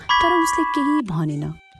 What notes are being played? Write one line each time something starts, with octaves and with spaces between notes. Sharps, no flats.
B5 C#6 D6 G#6 B6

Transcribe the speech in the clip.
तर उसले केही भनेन।